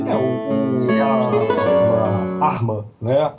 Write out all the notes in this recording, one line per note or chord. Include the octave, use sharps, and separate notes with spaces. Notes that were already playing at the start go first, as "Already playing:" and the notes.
Already playing: A2
A3
A2
A3 C#5
A3 G#4
A4
B4
C#5
F#2 D5
F#3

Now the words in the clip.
é, o, o a, uma arma né?